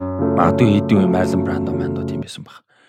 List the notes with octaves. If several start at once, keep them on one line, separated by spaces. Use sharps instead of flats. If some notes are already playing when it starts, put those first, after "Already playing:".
Already playing: F#2
C#3 F#3 A3 F4
F#2
C#3 F#3 A3 F4
F#2
C#3 F#3 A3 F4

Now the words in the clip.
Магадгүй идэв юм Marlon Brando Mando тийм байсан баг.